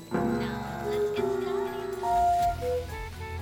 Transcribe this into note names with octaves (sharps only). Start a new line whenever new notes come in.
C#2 A#2
G#4
B1 G4
F5 A#5
B4